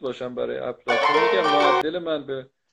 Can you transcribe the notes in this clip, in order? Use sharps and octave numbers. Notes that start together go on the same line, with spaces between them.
C#5 D5 F#5 C#6
A4 A#5 C6
A3 A#4
G4 A#4 G5 D6
F#4 A#4 C5